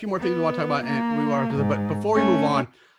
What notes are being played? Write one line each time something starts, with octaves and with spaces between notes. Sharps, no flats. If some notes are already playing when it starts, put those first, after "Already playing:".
B3
A#3
G#2
A3 C#4